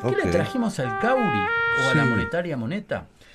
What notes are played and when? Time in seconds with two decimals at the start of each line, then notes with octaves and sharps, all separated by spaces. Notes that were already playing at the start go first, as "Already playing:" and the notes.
Already playing: G4
0.83 G4
1.15 G#4
1.47 A#4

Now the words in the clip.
qué le trajimos al cauri o a la monetaria moneta?